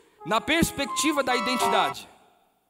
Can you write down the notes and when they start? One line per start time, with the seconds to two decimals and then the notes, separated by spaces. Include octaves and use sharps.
0.20 G#4
0.88 C6
1.30 D5 B5 C#6 E6
1.60 G4 F5 A#5